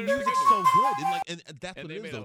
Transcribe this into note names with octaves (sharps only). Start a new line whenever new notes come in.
C#5
C6
C#6
C6
G#5
G5